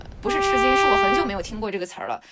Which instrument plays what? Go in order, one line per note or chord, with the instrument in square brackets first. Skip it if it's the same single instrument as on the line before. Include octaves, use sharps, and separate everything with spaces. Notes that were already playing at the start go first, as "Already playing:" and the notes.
[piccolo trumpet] G4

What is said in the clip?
不是吃惊，是我很久没有听过这个词儿了。